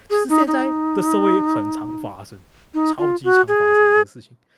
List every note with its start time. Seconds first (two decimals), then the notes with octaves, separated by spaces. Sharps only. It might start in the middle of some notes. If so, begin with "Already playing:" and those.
0.10 G#4
0.29 D#4
0.47 D#4
2.74 D#4
2.99 F4
3.24 F#4
3.48 G#4